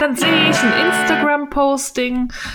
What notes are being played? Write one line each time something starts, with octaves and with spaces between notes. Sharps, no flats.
C#2 F#3
A3 F#4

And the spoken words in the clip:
Dann sehe ich ein Instagram-Posting,